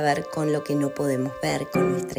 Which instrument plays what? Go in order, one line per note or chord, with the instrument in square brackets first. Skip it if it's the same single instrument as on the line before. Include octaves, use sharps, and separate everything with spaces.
[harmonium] C5 D5
[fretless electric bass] F3 C4 [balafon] F#4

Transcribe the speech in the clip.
ver con lo que no podemos ver, con nuestra